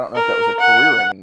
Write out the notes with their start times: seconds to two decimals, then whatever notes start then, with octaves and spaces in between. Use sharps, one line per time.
0.15 A#4
0.60 F#5